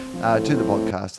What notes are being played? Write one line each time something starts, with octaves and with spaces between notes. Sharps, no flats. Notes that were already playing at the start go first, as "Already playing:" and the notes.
Already playing: C4
F3
A2 A3
C4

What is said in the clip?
uh, to the podcast.